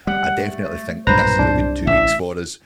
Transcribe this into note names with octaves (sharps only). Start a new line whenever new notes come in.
G3 F#5
A3
B1 G2 A#2 B4 C5 A#5 A#6
C2 D4
A1 E5